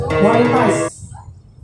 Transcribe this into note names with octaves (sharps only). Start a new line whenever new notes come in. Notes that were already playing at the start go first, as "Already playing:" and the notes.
D#3
C#3
D#3
E3
G#3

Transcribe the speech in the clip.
monetize.